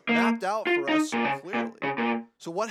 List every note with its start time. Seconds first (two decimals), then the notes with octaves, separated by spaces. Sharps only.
0.09 A#3
0.67 F4
0.89 D#4
1.14 A#2
1.24 C#3
1.54 A#2
1.83 C#3
1.98 A#2